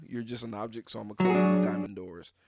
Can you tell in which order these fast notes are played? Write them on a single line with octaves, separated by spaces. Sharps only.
F#3 F#4 G#4 D4